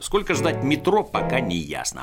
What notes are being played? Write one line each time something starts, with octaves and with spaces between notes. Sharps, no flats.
A2 F#3 A3
E3 G#3 C4 F4 A#4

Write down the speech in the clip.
Сколько ждать метро, пока не ясно.